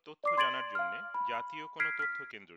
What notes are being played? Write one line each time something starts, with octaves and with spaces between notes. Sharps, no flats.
D5 D6 C7
C6 G#6 A6 D7 F#7
F5 F6
B5
F6 G#6 B6 C7 D7
F6 B6